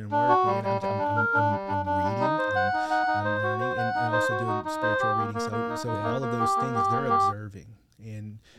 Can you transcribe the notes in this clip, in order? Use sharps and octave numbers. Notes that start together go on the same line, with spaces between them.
D4
F#4
G3
G3
G3
D4
A#4
D4
G3
D4
D4
G3
D#4
C5
F#5
D#4
F#5
D#4
C5
F#4
C5
F#5
D#4
C5
F#4
D#4
D#4
C5
G4
A#3
A#3
A#3
D#4
D#4
A#3
A#3
G4
A#3
G4
A#3
G4